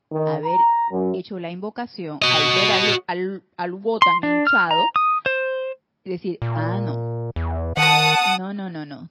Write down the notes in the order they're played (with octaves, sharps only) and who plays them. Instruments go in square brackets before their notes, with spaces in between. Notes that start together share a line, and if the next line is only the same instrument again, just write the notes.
[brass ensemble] D#3
A#5
F#2
[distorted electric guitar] F#4 D#5
[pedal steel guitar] C6
D4
F6
A#5
D#6
C5
[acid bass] A#2
E2
[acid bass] D#3 [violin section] F#5 A5 D#6